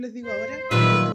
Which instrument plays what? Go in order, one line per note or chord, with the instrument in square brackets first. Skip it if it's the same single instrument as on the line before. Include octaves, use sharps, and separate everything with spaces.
[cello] C5
[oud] A#2 G3 F4 [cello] D#3 F#3 [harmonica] B4 E5